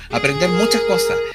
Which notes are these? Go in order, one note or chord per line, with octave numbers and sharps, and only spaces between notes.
G#4
A#4